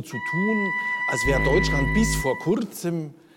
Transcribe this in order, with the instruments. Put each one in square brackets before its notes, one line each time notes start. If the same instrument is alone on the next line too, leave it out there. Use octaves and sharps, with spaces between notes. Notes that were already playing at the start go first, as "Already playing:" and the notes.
[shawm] B5
[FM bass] G#1